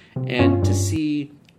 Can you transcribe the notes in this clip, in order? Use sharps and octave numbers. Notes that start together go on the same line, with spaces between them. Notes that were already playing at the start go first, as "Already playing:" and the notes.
C3
G2 C#4 F4
G2